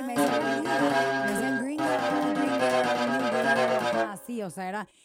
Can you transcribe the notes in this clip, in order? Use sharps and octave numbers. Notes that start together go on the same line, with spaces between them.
C#3
A#2
C3
C3
C#3
C3
C3
B2
A#2
G2
G2
G2
A#2
B2
B2
A#2
A#2
C3
A#2
B2
C3
B2
B2
A#2
A2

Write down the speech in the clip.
me decían la gringa. Me decían gringa, green girl, new girl. Ajá, sí, o sea, era.